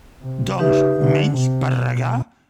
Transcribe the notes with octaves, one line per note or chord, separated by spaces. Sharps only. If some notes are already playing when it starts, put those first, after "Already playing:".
C3
C#3 D#4 G4 B4 E5
D3
C3
B2